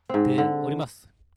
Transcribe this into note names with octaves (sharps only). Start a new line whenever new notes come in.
G#2 C4
D3